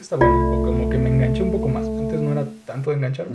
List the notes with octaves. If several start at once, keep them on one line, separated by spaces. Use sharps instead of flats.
C2 A3 F4 D5